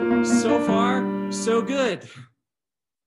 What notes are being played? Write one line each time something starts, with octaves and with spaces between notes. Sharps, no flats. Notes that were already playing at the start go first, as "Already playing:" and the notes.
Already playing: A#3 F4
A#3
A#3
D4
G3